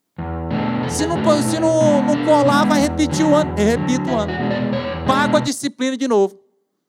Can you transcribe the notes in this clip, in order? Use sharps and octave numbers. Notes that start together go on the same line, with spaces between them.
E2
B2 A3 D4
E2 A4
G#4
B2 A3 D4 F#4
E4
B2 E4
G#3 B3 D4
B2 D4
G#3 B3 D4
E2
D3 F#3
E2
D3 F#3
E2 E4
F#4
B2 G#3 D4
D5
E2 C#5
B2 G#3 D4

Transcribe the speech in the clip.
Se não, se não, não colar, vai repetir o ano. Repito o ano. Pago a disciplina de novo.